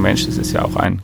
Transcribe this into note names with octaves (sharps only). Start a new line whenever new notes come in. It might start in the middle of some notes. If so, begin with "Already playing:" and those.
Already playing: C2 D#4
F3
F#1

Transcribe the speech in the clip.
Mensch, das ist ja auch ein